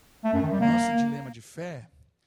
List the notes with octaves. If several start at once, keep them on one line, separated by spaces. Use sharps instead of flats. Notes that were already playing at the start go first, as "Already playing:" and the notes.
A3
F#2
D#3
G3
A#3